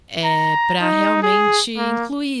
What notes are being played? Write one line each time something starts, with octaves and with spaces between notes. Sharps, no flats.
A#5
D#4
G#4
A#3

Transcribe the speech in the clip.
é para realmente incluir